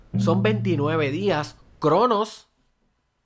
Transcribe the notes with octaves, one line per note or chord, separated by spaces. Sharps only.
A#2 G3 A3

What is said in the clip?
son 29 días cronos,